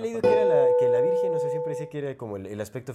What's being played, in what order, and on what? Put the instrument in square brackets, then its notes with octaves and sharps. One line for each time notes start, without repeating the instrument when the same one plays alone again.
[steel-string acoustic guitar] B4 A5